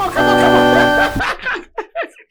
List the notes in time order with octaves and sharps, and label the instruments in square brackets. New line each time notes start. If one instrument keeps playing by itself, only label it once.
[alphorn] B2 [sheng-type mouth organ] D4 [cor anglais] G5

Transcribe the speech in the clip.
on, come on, come on. oh,